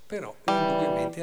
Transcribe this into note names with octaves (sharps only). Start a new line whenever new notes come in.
E3 G3